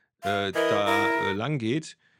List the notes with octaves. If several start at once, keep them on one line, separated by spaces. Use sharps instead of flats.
F5
E3 A#4 D#5
E4 A#4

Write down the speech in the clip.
äh, da äh, lang geht,